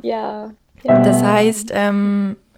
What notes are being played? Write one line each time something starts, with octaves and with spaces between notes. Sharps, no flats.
B2 G3 B3 E5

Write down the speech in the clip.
Ja, genau. Das heißt, ähm,